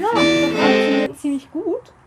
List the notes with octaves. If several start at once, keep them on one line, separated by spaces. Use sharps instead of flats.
E2 E4 D5
G#3 C4 A4